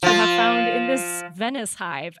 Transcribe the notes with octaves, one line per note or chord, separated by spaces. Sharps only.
F3 F4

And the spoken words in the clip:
to have found in this Venice hive?